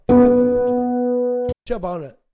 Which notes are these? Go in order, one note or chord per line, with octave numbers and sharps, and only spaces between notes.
B3